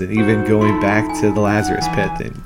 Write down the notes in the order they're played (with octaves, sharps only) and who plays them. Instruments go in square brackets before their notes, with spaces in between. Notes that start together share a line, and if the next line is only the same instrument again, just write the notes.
[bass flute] D#4 [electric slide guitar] F#4 C5
[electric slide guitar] E4 A4 [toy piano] F4 C6
[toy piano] G#5
[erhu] F#5
[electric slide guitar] E3 [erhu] G#5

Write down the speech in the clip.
and even going back to the Lazarus Pit, and,